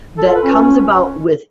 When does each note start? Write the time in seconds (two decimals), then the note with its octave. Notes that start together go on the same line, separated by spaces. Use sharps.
0.18 A4
0.27 F4
0.35 B4
0.44 C#4